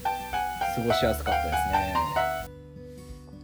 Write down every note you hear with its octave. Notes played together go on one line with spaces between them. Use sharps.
G5 A5
F#5 G#5
F5 G5
E5 F#5
F#5
F5 G5
F#5 G#5
G5 A5
A#5 C6
E5 F#5